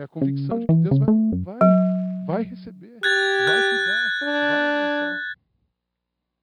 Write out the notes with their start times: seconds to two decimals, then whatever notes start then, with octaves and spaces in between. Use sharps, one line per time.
0.21 C#3
0.51 A#3
0.69 E3
0.91 C#3
1.08 A3
1.32 F#2
1.61 F#3
3.03 G4 F#6 G#6 A6
3.47 F#6
4.23 D4